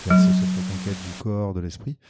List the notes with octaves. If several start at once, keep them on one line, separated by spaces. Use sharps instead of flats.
F#3